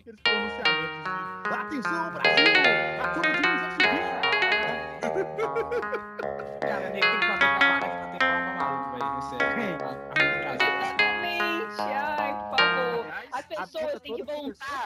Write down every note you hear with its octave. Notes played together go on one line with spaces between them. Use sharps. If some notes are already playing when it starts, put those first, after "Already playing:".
G#2 A#4
D#3 A#4
F#3
G#3
F3
D#2 G#4
A#4
G#4
F#4
D#2 F4
F3
D#4
F4
F3 F#4
F#4
F#2 G#4
C#3 A#4
G#4
F#4
G#4
D#2
D#2
C#3
G#3
C#2
C#2
F#3 G#4
F4
C#3 C#4
C#4
F2
F2 C4
C#3
C#3
C#2 C#4
C#2
D#4
C#2 F4
C#3 F#4
G#2 G#4
G#3
G#2
G#2
F3 A#4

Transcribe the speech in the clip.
aqueles pronunciamentos assim. Atenção, Brasil! A conta de luz vai subir! Ah, Cara, nego tem que bater, Não. parar de bater palma pra maluco, velho. É sério, tá, tá, tá ruim pro Brasil. cara. exatamente. Ai, por favor. Aliás, As pessoas têm que voltar.